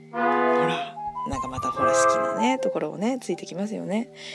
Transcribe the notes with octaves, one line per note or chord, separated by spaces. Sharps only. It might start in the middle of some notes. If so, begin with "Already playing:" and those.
B3 F4 G#4 B4 F5
E5
F5
G#5
B5
C6
D6
E4 G#4 C5 D6
D6
C6
A5
C5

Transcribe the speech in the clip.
ほらなんかまたほら好きなねところをねついてきますよね。